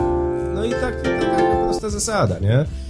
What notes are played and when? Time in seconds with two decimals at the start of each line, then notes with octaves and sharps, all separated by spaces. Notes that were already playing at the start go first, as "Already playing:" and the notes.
Already playing: C3 G3 A#3 D4 F4
0.71 A4 C5
1.04 F3 A3 C4 A#4 D5
1.21 E4 G4
1.38 F4 A4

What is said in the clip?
No i tak, tak taka prosta zasada, nie?